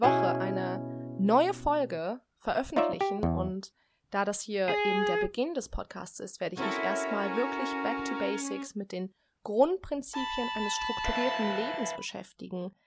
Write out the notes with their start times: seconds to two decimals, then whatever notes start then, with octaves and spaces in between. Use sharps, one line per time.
0.03 B2 C#4 E4 G#4
2.76 D#4 F4 C#5 D5 E5
3.01 G4
3.23 E2
4.69 G#4
6.58 C4 C#4 E4 F#4 A4 A#4 A#5
10.14 A5 B5
11.05 B4 E5 F5